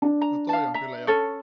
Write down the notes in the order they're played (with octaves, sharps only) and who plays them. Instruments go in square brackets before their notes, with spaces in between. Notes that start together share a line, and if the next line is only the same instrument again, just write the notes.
[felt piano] D4
[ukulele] A#5
F5 A5
E5 A#5
C#4 A4 C#5